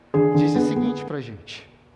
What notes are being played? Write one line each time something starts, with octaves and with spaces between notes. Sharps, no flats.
D3 G#4
D3
B3
B3